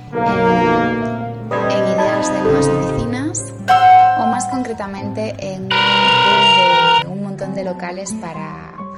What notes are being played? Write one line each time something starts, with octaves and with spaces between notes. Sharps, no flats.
B1 A#3
G2 G3 C4 B4 D#5 B5 G#6
F2 D#4 A5 B5 G#6
A1 C#3 A4
C5 F#5 C6 E6
A#4 B4